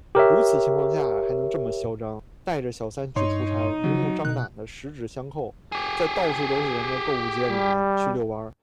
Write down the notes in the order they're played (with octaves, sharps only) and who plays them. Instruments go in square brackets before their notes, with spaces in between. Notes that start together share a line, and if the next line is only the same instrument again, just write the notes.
[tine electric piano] G4 A#4 C#5 E5
[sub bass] G2 [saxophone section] D#4 [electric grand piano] C#5 C6
[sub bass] C#3 [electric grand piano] F#3
[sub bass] B2 [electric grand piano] F#6
[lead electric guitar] G4 G#4
[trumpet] G3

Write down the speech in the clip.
如此情况下还能这么嚣张？带着小三去出差，明目张胆的十指相扣，在到处都是人的购物街里面去遛弯儿。